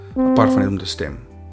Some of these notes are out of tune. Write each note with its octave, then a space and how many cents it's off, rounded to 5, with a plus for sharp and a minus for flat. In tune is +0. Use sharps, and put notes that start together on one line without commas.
C4 -15